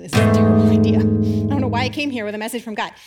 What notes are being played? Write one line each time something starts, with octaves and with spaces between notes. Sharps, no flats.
E2 G#2 A3